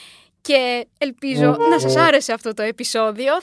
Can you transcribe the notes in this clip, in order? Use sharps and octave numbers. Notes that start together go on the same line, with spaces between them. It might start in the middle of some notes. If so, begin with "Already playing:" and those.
D3
A#4
C3